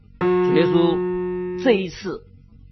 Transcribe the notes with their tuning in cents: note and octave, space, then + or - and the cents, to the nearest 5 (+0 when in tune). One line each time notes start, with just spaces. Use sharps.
F#3 -40